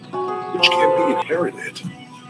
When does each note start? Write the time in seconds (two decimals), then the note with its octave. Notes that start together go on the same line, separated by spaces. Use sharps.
0.13 F#4 G#5
0.28 G#4
0.59 F3
0.80 A4 B4 C5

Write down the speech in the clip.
which can be inherited,